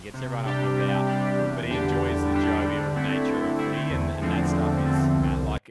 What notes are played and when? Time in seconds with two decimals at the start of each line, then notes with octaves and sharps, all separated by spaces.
0.14 C3
0.45 G3 D4 G4
0.77 C3
1.07 G3 D4 G4
1.39 E2
1.70 D3 G3 D4 G4
2.01 E2
2.33 D3 G3 D4 G4
2.64 D3
2.96 A3 C4 E4
3.27 D3
3.59 A3 C4 E4
3.90 E2
4.21 D3 F3 A3 C4
4.53 E2
4.84 D3 F3 A3 C4
5.15 C2